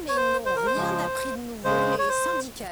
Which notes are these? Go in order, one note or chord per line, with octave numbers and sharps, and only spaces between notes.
C#5
C5
C5
A#4
C5
C#3 F3 G#3
C#3 G#3 C5
C#5
C5